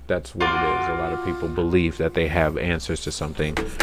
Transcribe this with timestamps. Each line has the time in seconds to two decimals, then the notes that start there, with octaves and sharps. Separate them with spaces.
0.40 F4 F#4 C6 D6